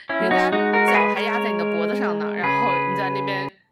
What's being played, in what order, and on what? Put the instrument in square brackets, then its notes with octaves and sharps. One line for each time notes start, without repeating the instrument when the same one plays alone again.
[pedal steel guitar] C#4 E4
[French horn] F#3
[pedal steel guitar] D#4 F#4
[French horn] G#3 [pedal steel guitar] D#4 F#4
[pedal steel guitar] F#4 A#4
C#5
G#4 B4
[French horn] G#3 [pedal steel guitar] A#4 C#5
[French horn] C#3 [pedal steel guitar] G#4 B4